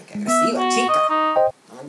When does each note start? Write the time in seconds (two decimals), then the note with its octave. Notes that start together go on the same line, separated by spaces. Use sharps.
0.15 G#3
0.28 B3 E5
0.58 F#4
0.89 D#5 C#6
1.09 D#4
1.36 C5 D#5 G5